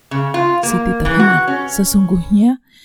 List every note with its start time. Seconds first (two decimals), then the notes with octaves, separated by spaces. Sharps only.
0.11 C#3
0.34 F4
0.63 A#3
1.05 E3
1.20 F#4
1.47 C#4